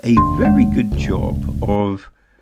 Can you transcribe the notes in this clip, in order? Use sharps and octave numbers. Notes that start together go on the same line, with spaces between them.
F1 D#2 D4 C6
G#3 C#5
D#1 G#1 C#2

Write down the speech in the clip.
a very good job of,